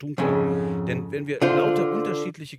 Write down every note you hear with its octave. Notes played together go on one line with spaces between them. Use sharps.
F2 G#2 C#3
D3 F4 C5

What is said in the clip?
tun kann. Denn wenn wir lauter unterschiedliche